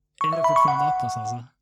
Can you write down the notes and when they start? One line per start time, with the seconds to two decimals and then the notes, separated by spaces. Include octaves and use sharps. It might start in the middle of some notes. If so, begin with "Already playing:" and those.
0.21 C#6
0.33 E5
0.44 B5
0.56 C#6
0.68 F#5